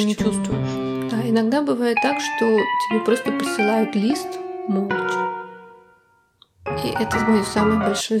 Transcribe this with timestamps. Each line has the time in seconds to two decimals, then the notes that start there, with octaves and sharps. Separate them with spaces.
0.20 G3
0.52 C3
1.97 G#5
2.12 D4
2.24 A5
2.58 B5
2.91 F4
3.11 C5
3.26 C#4
3.46 F4
3.59 G5
3.76 D4
4.10 F4 F#4
4.91 F#3 F#4 A#4 B4
6.66 D#2 G#4 C#5 D#7
6.96 G5 A#5 F#6
7.12 B1 G#3 F#5 A#5 D6 E6 F#6 B6
7.57 F2 C#3 G#4 B5 D6 F6 B6
7.81 C#5 D#5 F5 F#5